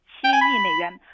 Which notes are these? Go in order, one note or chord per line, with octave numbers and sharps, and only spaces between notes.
G5
G#5
B5